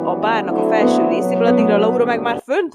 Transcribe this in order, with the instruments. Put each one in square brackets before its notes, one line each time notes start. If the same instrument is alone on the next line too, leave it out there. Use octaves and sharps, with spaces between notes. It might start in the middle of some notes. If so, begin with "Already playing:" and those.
Already playing: [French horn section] F#2 E3 G3 [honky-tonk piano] B3
[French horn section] D3 F#3 A3 C4 E4
[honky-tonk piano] B3
[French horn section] E2 B2 F#3
[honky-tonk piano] B3
A3
[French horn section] F#2 D3 G3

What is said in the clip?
a bárnak a felső részéből, addigra a Laura meg már fönt